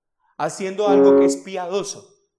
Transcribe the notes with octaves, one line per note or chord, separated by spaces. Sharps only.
F#3 C#4 G#4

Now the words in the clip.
haciendo algo que es piadoso